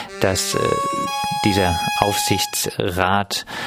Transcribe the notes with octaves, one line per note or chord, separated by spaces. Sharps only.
G3
C#5
G#5